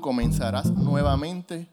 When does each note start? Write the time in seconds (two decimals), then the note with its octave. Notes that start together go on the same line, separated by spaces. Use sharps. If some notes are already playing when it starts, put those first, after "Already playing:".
0.22 G1 G2 D#3 G3
0.42 G2
0.64 A#2 F3 A3
0.76 C3 E3 F3 G3
1.03 D2 G#2 D#3